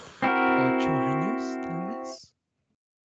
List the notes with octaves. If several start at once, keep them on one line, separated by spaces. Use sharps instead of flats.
C4 E4 F#4 A#4